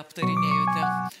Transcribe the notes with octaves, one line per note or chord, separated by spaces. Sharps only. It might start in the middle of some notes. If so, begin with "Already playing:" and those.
B2 F#3 C#6
D6
C#6
G#5
F#5